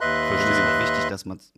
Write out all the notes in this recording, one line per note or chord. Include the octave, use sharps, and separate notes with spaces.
D#2 B4 D#5 E5 C6 F#6